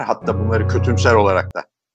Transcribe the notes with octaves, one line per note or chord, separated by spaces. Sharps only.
F#2 B2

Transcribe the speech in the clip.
Hatta bunları kötümser olarak da